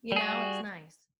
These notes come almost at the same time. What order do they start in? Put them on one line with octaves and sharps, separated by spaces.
G3 G#4 F#4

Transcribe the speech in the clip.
You know, it's nice.